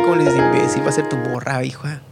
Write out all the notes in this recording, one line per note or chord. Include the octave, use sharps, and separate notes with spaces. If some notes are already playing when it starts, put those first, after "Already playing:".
Already playing: F4 A#4
A#4
D#4 G#4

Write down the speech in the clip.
¿Cómo le dices imbécil? Va a ser tu morra, hijo.